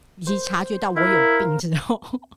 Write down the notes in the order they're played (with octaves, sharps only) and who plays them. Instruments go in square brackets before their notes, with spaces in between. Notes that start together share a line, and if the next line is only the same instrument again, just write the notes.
[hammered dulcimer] C5
[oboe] E4 [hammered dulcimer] A#4 F5 A#5